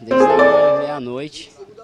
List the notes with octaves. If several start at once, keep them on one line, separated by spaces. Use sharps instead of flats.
C4
G#4
A4
D5